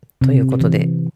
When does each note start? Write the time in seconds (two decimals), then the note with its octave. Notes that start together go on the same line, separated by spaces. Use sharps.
0.21 C3
0.61 E3